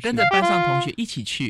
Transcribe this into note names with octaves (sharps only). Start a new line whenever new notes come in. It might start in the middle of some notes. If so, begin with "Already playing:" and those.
F5
G4
F4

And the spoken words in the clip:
跟着班上同学一起去。